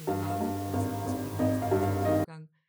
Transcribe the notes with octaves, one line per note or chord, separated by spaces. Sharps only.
G2 F5
F5
G2
G#1 F5
G#1
G#1 D#5
F5
G2
F5
D#3 D#5